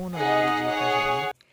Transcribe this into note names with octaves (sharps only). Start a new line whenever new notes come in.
D#4 G#4 D#5 F#5
G#4 C#5 F#5